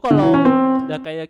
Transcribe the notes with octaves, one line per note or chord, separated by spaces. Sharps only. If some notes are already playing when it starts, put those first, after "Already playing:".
D3
E3
C#4
C4